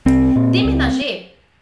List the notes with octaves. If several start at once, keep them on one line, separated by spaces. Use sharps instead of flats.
C2 C4
A#2
C#2